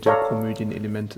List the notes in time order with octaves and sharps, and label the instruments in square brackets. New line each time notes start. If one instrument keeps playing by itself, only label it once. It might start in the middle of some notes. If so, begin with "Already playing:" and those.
[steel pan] A4 C#5 D5 F5 A#5